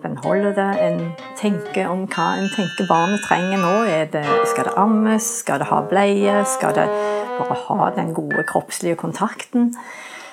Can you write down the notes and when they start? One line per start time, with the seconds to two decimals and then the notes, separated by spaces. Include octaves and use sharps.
0.23 D#4
0.73 D#5
0.99 C4
1.18 C4
1.42 G#3
1.65 F#4
2.12 F6 G6 A6 F7
2.42 E7 F#7
2.94 F#6 G#6 D#7
3.56 D6 C#7 E7
4.23 G3 A#3 B4 C5 E5 F5
5.62 G#2
6.20 C4
6.60 G#3
7.22 B3
7.71 B2
8.31 A6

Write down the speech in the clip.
en holder det, en tenker om hva en tenker barnet trenger nå. Det, skal det ammes? Skal det ha bleie? Skal det bare ha den gode kroppslige kontakten?